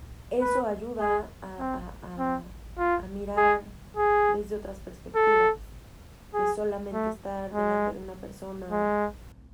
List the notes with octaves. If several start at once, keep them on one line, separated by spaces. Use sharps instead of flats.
B4
G#4
C4
C4
F4
G#4
G#4
A4
G#4
A3
G#3
G#3